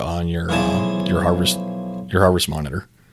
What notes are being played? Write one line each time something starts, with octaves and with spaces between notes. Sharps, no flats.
B1 E3 F3 G#4 G#5 A5